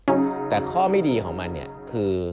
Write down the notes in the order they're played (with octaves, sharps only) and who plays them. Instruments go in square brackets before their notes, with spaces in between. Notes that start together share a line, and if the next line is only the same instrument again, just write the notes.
[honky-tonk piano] C#3 F#3 D#4 [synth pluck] C#4